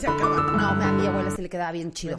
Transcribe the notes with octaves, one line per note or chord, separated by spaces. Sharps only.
D3 B5
D3 D6
D3 E6
E6
G2 F#6
G2
D3
D3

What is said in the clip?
se acaba. No, a mi abuela se le quedaba bien chido.